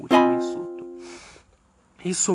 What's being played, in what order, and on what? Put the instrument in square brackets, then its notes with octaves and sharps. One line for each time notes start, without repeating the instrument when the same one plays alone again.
[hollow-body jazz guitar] C4 F4 D#5 G#5 B5